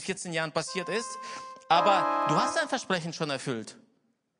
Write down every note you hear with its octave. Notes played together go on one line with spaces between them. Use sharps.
C5
D4 E4 C5 D#5 G#5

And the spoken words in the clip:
14 Jahren passiert ist, aber du hast dein Versprechen schon erfüllt.